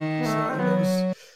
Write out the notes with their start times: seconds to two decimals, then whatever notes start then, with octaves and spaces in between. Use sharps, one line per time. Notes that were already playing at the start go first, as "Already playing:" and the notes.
Already playing: D#3
0.18 B3
0.25 A3
0.49 C4
0.58 F#3 B3